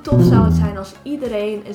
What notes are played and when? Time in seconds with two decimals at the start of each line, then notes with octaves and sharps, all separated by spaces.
0.12 B2
0.19 F3
0.26 B2
0.34 G2
0.41 E2